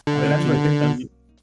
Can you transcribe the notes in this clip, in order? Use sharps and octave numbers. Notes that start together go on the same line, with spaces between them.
D3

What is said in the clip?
Hablando de tetas.